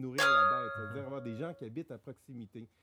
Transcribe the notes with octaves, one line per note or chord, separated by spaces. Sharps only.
C#5 F5 D#6 F6